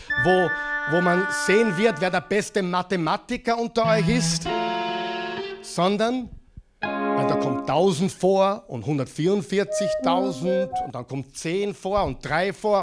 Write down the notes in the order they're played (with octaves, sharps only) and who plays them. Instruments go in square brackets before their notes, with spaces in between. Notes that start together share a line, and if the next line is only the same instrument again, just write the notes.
[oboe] D4 [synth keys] A6
[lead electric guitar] E3
[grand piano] A3 F4 [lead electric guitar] F#4 A#5
[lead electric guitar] G4
[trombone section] G#3 [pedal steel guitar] C#4 F4 G#5
[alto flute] D#5
C4
C5
F#5